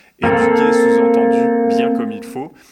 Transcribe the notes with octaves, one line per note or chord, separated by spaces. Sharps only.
A#3 C4 A4